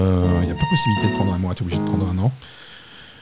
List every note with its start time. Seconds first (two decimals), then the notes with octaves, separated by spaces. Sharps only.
0.22 D2 D3 F3 A#5
0.60 A#5
0.96 A2 F#3 B3 E4
1.71 G#2 D#3 G#3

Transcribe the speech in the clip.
il n'y a pas possibilité de prendre un mois, tu es obligé de prendre un an.